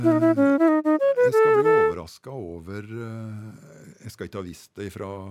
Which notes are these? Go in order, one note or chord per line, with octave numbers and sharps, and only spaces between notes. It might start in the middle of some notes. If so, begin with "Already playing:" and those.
E4
D#4
E4
C#4
E4
D#4
D#4
C#5
B4
A4
G#4
A4